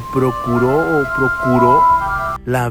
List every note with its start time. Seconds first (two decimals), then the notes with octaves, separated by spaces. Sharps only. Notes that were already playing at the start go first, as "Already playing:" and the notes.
Already playing: C6
0.15 D5
0.47 E5
0.55 F5
0.64 E5
0.77 F5
1.03 E5
1.08 F5 C6
1.38 E5
1.54 B5
1.69 F5
1.78 E5
1.87 F5
2.00 G5 D6
2.09 F5
2.18 E5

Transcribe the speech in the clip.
procuró o procuró la